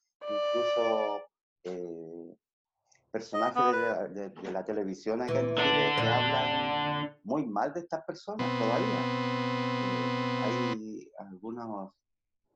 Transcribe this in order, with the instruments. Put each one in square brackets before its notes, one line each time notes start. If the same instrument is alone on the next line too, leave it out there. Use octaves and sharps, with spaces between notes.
[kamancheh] D5
[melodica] D#5
B3
B4
[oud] D2 A#2 E3
[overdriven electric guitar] D3 D4
[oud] F2 A#2 C5
[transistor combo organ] B2 B3 C4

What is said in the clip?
incluso eh, personajes de la, televisión acá en Chile que hablan muy mal de estas personas todavía. Eh, hay algunos